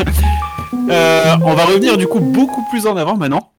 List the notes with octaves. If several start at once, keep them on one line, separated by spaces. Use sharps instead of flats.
D2
G#5
D6
B3
G4
E3
C5
G4
E4
A#4
C4
G#5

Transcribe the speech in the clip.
Euh, on va revenir du coup beaucoup plus en avant maintenant.